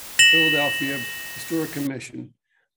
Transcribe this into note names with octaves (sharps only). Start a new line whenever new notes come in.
A#6 E7 F#7